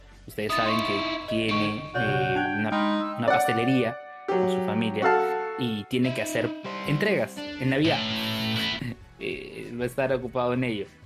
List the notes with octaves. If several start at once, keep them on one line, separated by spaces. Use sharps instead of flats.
D#4 E4 D#6 A6
C6 C#6
D#5
D3 D#4 C#6 D7
B1 F#4 C#5 D5 G6
C#3
D4 G5 F#6 G#6 F7
G#3 D#4 G5 B5 C6 F6
E6
D5 F#5
F#3 G4
F#4 A4 F5 A5
D#4 E5
G3 C5
D4
A2 A3 C#4
B3 E4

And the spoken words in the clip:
ustedes saben que tiene eh, una, una pastelería con su familia y tiene que hacer entregas en Navidad. Eh, va a estar ocupado en ello.